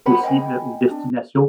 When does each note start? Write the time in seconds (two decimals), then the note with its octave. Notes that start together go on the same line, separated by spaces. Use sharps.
0.06 C5 C#5 F#5 B5
0.23 D#5 G5 G#5
0.91 D4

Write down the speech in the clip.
possibles ou destinations